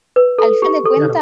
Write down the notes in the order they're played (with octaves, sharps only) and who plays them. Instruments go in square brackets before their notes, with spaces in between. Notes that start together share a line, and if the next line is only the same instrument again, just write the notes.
[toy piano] B4
A4
G4
A4